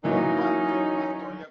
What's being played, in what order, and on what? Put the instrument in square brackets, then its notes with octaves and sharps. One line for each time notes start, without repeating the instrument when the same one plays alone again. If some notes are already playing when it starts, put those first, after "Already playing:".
[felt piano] E3 A#3 [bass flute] F#3 [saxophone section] C#4 D#4